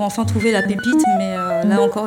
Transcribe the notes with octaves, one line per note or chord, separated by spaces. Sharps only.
G2
C7
A6
G3
F#6
D#4
F#5
E5
E6
E5
G#3
A#4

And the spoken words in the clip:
enfin trouver la pépite. Mais là, encore